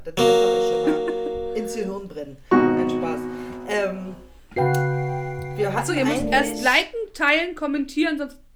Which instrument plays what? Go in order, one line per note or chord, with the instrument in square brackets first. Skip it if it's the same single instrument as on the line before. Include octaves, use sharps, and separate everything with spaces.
[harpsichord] F#3 A#3
[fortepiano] G#1 B2 D#4 F#4 C#6
[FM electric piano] C#3 G5 C7 [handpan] F#4 B4 F5
[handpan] A3 A#3 D4